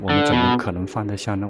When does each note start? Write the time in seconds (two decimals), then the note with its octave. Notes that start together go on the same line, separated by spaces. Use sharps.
0.10 D3
0.32 B2